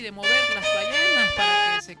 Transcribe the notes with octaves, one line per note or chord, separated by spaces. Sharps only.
D5
D#5
D5
G#4